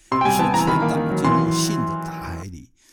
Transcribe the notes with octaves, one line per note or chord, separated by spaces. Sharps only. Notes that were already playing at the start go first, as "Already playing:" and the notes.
C3 C6
G5
G3 G#5
B3 A5
E3 A#5
D#3 B5
A#3
D#3
F#3
E3 C6